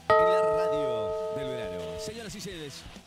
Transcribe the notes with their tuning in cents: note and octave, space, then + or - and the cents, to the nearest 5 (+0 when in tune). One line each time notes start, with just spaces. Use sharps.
A4 +0 D#5 +25